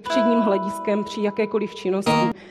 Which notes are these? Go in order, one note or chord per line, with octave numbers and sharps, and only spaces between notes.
E4 B4
D#3 A#3